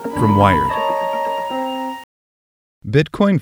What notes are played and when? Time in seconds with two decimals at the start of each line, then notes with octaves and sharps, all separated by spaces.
0.13 G1 D4 B5
0.69 C#5 D#5 A5 A#5
1.51 C4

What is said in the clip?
from Wired. Bitcoin